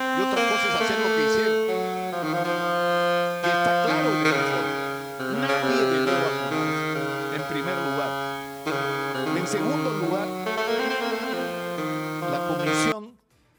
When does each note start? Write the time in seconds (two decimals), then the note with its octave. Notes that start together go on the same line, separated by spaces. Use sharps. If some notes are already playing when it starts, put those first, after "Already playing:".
Already playing: C4
0.36 A#3
0.80 A3
1.68 F#3
2.12 F3
2.23 D#3
2.34 F3
2.45 F3
3.43 F3
3.88 D#3
4.25 D#3
4.31 C#3
5.19 C3
5.34 C#3
5.49 C#3
5.63 C3
6.07 C#3
6.51 D#3
6.95 C#3
7.39 C#3
8.66 D#3
8.71 C#3
9.14 C3
9.26 D#3
9.37 C#3
9.58 D#3
10.02 F#3
10.46 A3
10.57 A3
10.68 A#3
10.79 C4
10.90 C4
11.01 A#3
11.12 A3
11.23 C4
11.33 F3
11.77 D#3
12.22 F3
12.59 F3
12.66 D#3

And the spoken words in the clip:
Y otra cosa es hacer lo que hicieron. Y está claro en el informe. Nadie debió vacunarse, en primer lugar. En segundo lugar, la comisión,